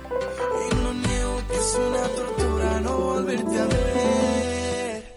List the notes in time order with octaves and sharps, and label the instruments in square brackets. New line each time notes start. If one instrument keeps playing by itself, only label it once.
[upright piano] B4
C5
C5
B4
A4
B4
A4
B4
C5
B4
A4
G4
F#3
F#3
G3
A3
E4
C4
B3
A3
C4